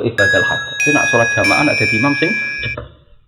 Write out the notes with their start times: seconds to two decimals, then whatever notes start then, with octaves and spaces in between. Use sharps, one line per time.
0.18 G#6
0.80 D#7
1.44 D7